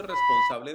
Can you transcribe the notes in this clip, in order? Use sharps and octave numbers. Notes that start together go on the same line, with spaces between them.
B5